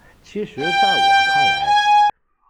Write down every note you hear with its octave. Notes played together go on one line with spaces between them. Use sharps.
G5
G#5